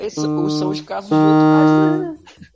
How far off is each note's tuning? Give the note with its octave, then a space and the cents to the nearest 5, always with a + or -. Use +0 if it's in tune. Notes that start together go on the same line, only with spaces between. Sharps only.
D#3 -45
D#3 -10